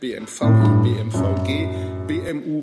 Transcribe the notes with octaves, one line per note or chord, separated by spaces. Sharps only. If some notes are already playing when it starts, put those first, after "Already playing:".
A2
G2
F#2